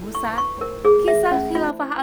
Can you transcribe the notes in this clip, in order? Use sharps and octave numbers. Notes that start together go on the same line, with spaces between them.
C#6
C#6
A#4
G#4
E5
C#4
F4